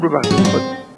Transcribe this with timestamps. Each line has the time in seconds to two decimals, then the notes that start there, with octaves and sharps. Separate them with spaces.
0.23 G#4
0.31 F#4
0.38 G3
0.45 C4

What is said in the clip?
رو وقتی می‌خواد